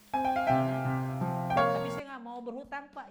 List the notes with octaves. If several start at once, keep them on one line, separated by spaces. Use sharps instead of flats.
C4 G#5
G5
F5
C3 E5 G5
C3
F3
G5
A#3 C#5 F5